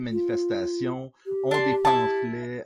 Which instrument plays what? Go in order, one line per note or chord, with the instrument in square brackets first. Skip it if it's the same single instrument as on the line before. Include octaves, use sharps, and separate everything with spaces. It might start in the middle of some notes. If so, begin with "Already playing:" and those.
[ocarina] F4
G4
[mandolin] D4 C6
E4 A5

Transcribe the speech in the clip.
manifestations, ont des pamphlets